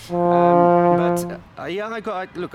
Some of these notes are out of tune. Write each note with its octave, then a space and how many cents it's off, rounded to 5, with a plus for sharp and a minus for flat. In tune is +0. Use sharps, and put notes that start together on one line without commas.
F3 -5